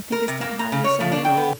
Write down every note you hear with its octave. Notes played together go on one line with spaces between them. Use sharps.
A#4
C3
A#3
A#5
C#3
C#5
F3
D4
G5
B3